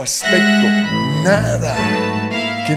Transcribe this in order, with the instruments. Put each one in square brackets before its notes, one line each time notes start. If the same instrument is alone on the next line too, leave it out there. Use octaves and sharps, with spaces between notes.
[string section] G3 G#3 E5 F#5 F#6 A#6
A1 E3 B5
A#1
G#2 F#3 A3 B4 A5
A#3 E4 F5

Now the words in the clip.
aspecto, nada que